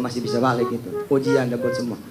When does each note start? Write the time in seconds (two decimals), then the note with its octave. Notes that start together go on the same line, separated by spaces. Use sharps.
0.24 G#4
0.58 F#4
0.91 G#4
1.25 A#4
1.58 C5